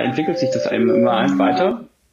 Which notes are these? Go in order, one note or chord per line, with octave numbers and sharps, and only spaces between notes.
G5
C5
D5
F#4
C#5
G3
C#4
F#5
F#4